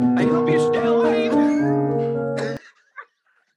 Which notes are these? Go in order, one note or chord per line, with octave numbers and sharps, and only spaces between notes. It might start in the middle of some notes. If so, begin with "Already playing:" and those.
Already playing: B2
D#3
D#3
A#3
D#4
D4
C#3
A#3
C#4